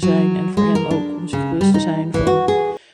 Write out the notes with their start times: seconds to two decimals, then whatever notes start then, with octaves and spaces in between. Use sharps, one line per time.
0.02 F#3
0.57 G#3
0.75 A#4
0.91 D4
1.33 C#3
1.61 G3
1.74 D#4
2.14 E3
2.27 F#4
2.48 G#4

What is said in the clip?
zijn en voor hem ook om zich bewust te zijn van